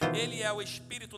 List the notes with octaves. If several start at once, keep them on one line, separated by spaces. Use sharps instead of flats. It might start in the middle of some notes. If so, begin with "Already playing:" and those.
B2 D#3 E3 F4 C5